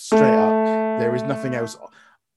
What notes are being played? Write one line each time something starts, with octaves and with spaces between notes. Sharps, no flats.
A3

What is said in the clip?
straight up. There is nothing else,